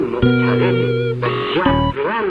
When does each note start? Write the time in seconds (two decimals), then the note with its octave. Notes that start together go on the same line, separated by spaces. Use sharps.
0.22 B2 B3 A#4
1.26 F#4 G#4
1.66 D#1 C#4 B5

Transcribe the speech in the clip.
معتقده و جبران